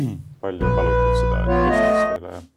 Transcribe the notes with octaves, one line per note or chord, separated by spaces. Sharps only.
A#1 F3 B4
B3 F4 C#5
A3 D#5